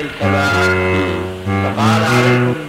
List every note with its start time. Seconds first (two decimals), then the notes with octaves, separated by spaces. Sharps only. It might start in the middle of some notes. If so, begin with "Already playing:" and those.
0.22 G2
0.52 F#2
1.46 G2
1.76 A2
2.08 B2